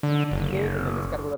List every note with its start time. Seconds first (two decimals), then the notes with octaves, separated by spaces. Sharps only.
0.03 D3
0.32 F#1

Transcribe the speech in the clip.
que en el descargo de